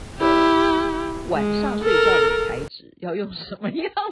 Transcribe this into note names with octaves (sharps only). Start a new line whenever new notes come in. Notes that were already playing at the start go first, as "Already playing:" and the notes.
E4 G4
G#3
A4 A#4